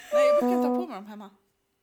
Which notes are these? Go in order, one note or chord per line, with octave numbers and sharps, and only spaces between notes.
D5
B3